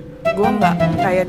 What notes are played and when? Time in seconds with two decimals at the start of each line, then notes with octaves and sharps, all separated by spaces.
0.25 G3 E5
0.43 G#3 G5
0.61 F3 F5
0.80 E3 E5
0.92 A#2
0.97 C3 F5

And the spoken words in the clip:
gue nggak kayak